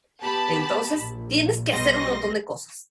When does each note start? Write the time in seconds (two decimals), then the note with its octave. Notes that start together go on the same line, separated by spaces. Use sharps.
0.22 B3 G4 A5 B5
0.98 A#1
1.71 B1 B2 G3 D#5 C6 A#6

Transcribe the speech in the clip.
Entonces, tienes que hacer un montón de cosas.